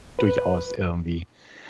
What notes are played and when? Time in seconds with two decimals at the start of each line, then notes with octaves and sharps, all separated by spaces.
0.19 B4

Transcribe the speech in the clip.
durchaus irgendwie